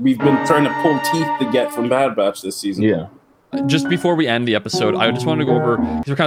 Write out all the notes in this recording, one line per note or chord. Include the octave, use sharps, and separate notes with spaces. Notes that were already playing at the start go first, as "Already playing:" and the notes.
C#3 A#3 D4 D#4 A#5
C#4
F#6
F#3
B2
D#3
D#2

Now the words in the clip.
we've been trying to pull teeth to get from Bad Batch this season. Yeah. just before we end the episode, I just wanted to go over because we're kind